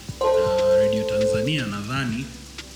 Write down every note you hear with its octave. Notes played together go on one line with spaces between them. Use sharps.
A4 C5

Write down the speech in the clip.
uh, radio tanzania nadhani